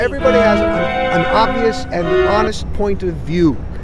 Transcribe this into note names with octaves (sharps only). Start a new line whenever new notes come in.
G#3 E4 A#4
C4 F#5
F4 F#4 D#5